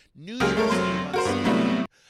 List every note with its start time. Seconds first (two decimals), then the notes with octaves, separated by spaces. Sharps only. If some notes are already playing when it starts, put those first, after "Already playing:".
0.40 C#2 F#3 A#3 G4 G#4 F6
0.56 G#3 A3 A4 A#4 C#5
0.70 F1 F#3 C5 C6
1.13 F#4 A#4 C5
1.25 G2 B3
1.44 A2 C3 F#3 G3 A3 B3